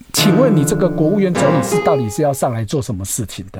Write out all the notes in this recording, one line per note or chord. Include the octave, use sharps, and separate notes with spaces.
D3 D#3 F3
F2 A#2 G3 A#3 C4
G#4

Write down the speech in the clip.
请问你这个国务院总理是到底是要上来做什么事情的？